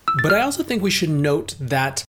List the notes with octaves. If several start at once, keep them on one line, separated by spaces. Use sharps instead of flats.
E6
A6
F6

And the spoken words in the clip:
But I also think we should note that